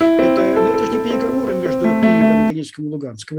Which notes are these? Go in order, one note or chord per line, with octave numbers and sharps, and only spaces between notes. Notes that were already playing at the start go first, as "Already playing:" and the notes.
E4
C4
E4
A4
A4
A4
C4
C4
C4
C4
A3
A3
A3